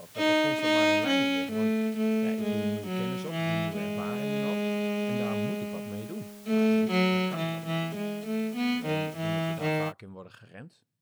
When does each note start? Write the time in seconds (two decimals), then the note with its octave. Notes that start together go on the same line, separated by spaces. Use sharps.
0.17 D#4
0.62 D#4
1.07 C#4
1.52 A3
1.97 A3
2.43 G#3
2.87 F#3
3.32 E3
3.77 G#3
6.47 A3
6.92 F#3
7.37 E3
7.66 E3
7.96 G#3
8.27 A3
8.56 B3
8.86 D#3
9.17 E3
9.61 D#3